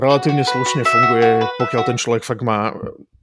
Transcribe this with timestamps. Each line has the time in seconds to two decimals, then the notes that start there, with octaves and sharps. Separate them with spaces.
0.10 F#4
0.29 F#4
0.47 B4
0.66 F#4
0.85 E5
1.03 F#4
1.22 F#4
1.41 B4
1.60 E5
1.78 F#4